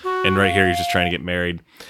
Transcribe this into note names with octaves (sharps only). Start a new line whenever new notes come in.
F#4
F5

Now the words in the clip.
And right here, he's just trying to get married.